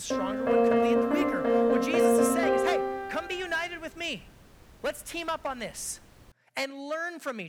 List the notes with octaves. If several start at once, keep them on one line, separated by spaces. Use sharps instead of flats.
C4
A#3
A#3
C4
D4
C4
A#3
C4
A#3
C4
G4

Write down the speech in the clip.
stronger one could lead the weaker. What Jesus is saying is, hey, come be united with me. Let's team up on this and learn from me.